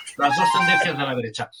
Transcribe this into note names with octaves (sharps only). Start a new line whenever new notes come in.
A#5
G#5
A#5
C6
G5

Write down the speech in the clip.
las dos tendencias de la derecha.